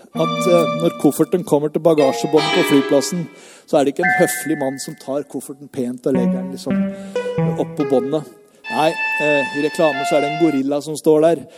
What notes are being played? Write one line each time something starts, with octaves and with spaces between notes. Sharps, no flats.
E3 A#3 B3 D5 D6
A#4 F5 G#5
D#4 E4 G4
D4 F#4 G#4
F#5 G6 A6 B6 C7
F#3
G3
B4
E3
G#4
A5
F5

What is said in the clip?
at eh, når kofferten kommer til bagasjebåndet på flyplassen, så er det ikke en høflig mann som tar kofferten pent og legger den liksom opp på båndet. Nei, eh, i reklamen så er det en gorilla som står der.